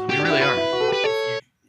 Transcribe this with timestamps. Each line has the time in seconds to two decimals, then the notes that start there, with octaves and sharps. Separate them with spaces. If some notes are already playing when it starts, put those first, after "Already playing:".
Already playing: F#4
0.10 G4
0.19 D4
0.25 G4
0.30 E4
0.40 F#4 B4
0.57 E4
0.72 F#4
0.80 A4
0.88 G4 B4
1.04 A4 C#5